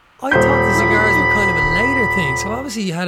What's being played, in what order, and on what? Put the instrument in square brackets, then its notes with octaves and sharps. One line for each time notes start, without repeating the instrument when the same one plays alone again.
[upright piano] D#1 C5 G6 [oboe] B5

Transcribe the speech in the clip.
I thought the Well, cigars were kind of a later thing, so obviously you had